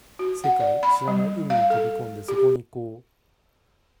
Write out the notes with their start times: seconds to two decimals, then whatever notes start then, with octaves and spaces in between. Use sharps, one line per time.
0.19 F#4
0.44 F#5
0.60 D5
0.83 B5
1.08 G3
1.50 F5
1.70 A4
2.28 G4